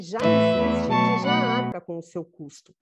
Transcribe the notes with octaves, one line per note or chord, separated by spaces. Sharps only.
A2 E3 A3 B4 E5
E2 E3 A3
B2 F#3 A3 A5 C#6
B2 A3 F#5 B5